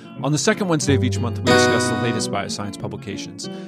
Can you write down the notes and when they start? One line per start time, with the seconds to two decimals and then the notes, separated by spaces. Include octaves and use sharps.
0.89 G2
1.47 B2 B3 D#4 F#4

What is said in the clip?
On the second Wednesday of each month, we discuss the latest bioscience publications.